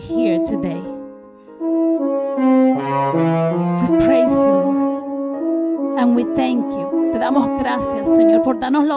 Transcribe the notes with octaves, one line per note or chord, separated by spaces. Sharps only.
E4
C#4
E4
C#4
C4
C#3
E3
F3
E4
C#4
C#4
C#4
E4
C#4
E4
C#4
E4
C#4
C#4
E4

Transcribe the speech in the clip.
here today. We praise you, Lord. And we thank you. Te damos gracias, Señor, por darnos la